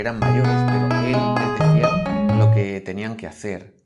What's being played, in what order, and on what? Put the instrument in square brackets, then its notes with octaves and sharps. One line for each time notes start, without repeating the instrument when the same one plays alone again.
[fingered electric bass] B2 [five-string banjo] G#4
[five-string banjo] B3
G#4
E4
G#3
G#4
[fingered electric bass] D#3 [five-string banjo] D#5
[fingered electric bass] E3
[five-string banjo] D#5
[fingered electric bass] F#3
[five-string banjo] C#4
[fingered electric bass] G#3
[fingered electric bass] A2 [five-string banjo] C#4